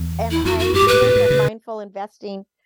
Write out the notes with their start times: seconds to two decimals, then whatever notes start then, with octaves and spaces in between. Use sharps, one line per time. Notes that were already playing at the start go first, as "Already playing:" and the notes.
Already playing: E2
0.31 E4
0.45 F2 F#4
0.59 F#4
0.73 G2 G4
0.82 G#2
0.88 B4
0.93 A2
1.02 A#2
1.16 G#2
1.30 C#3